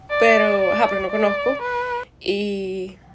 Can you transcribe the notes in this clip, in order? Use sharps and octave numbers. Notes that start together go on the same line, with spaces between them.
D5
D5
D5
B4